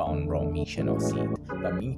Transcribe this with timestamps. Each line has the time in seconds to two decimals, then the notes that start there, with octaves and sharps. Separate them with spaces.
0.06 E2 D3 A3
0.77 A2 E3 G#3 C#4 F#4
1.49 F#3 C#4 G#4 B4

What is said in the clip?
آن را می شناسید و می